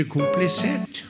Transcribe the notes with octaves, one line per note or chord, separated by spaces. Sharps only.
G#2 C#5
F#3 A3